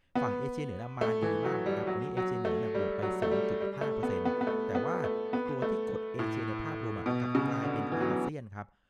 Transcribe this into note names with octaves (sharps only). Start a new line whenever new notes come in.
B3
A3
E3
F#3
G3
F#3
F#3
A3
G3
F#3
A3
G3
G3
A3
B3
B3
B3
A3
B3
A3
B3
A3
A2
B2
C#3
D3
E3
F#3
E3